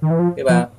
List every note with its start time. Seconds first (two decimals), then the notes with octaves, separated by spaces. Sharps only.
0.02 D#3
0.10 E3
0.19 F3
0.49 F3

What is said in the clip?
Di ba?